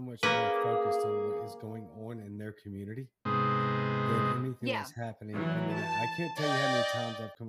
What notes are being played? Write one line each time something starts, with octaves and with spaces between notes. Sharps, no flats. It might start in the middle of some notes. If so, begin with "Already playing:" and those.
A#3 C#4 G#4 B4
G#2 C3 G#3 B3 C4 D#4
E3 F#3
A5
D5 D#5 G5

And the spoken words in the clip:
much more focused on what is going on in their community than anything yeah. that's happening on the net. I can't tell you how many times I've come